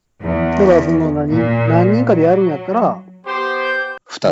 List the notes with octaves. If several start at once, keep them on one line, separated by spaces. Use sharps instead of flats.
E2
A#2
F#3
B3 G4 C5
G6